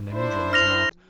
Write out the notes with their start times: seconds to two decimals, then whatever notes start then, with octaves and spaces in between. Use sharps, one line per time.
0.11 D4 E4 C5
0.53 F6 A#6 F7